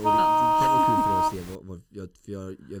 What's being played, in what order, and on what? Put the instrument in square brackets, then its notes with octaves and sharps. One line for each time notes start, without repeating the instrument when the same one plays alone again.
[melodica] D#4